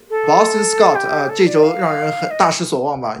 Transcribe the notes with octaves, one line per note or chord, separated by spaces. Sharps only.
A4
G4
A4
D5
F5
D#5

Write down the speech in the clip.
Boston Scott，呃，这周让人很大失所望吧？